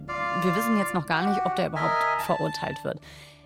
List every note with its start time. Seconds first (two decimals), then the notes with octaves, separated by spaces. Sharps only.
0.08 F4 D5 F5
1.13 F#4 G4 F#5
1.76 A#4 D#5 E5 G#5
2.18 A5